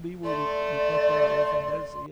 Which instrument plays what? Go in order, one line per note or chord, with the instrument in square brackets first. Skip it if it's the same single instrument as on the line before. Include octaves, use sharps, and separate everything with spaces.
[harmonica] A3 [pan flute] D5 [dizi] C6